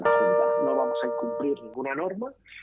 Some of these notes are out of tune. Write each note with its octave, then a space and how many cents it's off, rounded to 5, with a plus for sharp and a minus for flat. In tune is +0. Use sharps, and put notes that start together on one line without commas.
A#4 +0 D5 +15